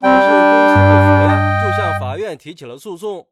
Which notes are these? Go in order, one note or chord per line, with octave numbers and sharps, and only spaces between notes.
G3 C4 G5
D4
G2
D#5 G5